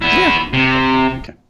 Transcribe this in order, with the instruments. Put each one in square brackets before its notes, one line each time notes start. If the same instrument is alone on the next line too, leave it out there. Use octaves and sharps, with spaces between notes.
[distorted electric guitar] B3 E4
C3